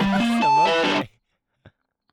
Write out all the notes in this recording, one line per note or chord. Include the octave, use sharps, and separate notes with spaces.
G3
A#3
A5
B4 E5
D3 G3